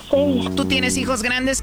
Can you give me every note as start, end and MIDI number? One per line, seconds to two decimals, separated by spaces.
0.15 1.16 42